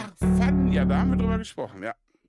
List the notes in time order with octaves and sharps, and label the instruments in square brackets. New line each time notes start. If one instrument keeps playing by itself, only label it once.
[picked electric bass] D1 F#3